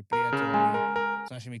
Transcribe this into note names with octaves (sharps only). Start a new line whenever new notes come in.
A#4 A#5
C#3
G#3 G#5
A#4
A#4